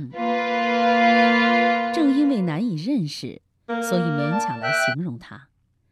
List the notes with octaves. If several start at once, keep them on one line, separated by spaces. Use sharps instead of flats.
A#3 F4 B4
A#3
D5
A5
E5 G5 F#6